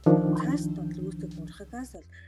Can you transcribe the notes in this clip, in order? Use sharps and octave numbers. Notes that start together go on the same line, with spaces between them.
D#3 F3 D4